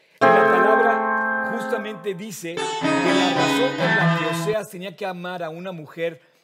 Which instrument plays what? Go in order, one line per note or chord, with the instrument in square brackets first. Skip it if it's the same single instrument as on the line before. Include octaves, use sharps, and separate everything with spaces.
[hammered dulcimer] A3 C4 G#4
[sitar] F#4 G#4 A4
F2 C#3 D#4
G3 C#4 E4
C#3 D#4 B4
E3 F#3 A3
E3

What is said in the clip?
En la palabra justamente dice que la razón por la que Oseas tenía que amar a una mujer